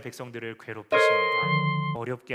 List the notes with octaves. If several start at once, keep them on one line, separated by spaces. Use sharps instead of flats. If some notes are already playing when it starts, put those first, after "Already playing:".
A4 A#4 C5 C#5 D#5 C6 G#6
D3 D#3 F3